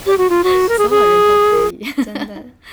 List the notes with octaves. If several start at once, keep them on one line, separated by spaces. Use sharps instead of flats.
G4
F#4
F4
F#4
A#4
G#4
G#4
A#4